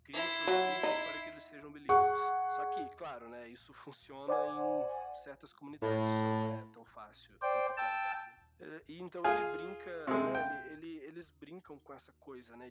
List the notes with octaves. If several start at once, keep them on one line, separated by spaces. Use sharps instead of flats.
E4 C6
F#3
D#4
G#4 F#5 C#6
C5 D5 F#5 G#5
A2
C5 D5 G5
G5 A5 E6
F4 G#4 F5 G#5
C3 G#3
G5